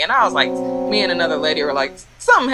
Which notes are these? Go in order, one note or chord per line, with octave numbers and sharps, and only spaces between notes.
B2 F#3 C4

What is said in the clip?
and I was like, me and another lady were like, something